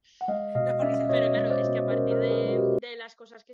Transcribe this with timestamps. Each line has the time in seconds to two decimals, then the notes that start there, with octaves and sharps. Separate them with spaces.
0.21 F#5
0.28 G#3 D#5 F5
0.55 B2 D#5 F5
0.82 C#4 D5 E5
1.09 B2 C#5 D#5
1.36 G#3
1.50 C5 D5
1.64 B2
1.91 C#4 A#4 C5
2.11 A#4 C5
2.18 B2
2.23 B4
2.31 G#4 A#4
2.45 G#3 F#4
2.56 G4